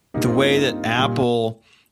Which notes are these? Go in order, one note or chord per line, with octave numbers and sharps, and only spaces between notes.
G2 G3 A#3 D#4 G4
C4 F4
D#4
C4
D#4
A#2 G3 A#3